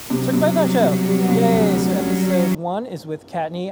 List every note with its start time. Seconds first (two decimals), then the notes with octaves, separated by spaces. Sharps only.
0.10 C3 F#3
0.33 C3
0.57 G3
0.81 C3
1.05 G3
1.28 C3
1.52 D2
1.75 G3
1.98 F#3 C#4
2.23 C#4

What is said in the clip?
Circuit Python Show. Yay. So episode one is with Kattni.